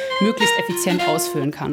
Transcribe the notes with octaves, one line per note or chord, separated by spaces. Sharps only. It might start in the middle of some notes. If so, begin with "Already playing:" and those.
Already playing: C5
C6
A#4 A#5
F4
D4
F4 F5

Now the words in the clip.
möglichst effizient ausfüllen kann.